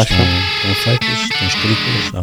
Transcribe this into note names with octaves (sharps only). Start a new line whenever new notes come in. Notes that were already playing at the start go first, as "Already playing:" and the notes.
G#4 A4
A3
A4 F#5
G#3 D4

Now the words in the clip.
estão, estão feitas, estão escritas há